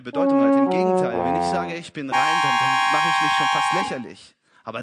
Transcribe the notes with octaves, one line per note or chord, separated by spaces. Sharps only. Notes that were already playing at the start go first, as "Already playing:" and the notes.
C#4
F#3
F2
G5 G#5 A#5 C6 C#6